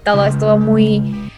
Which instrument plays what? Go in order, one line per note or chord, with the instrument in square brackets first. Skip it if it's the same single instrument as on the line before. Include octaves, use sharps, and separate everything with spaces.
[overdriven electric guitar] C#2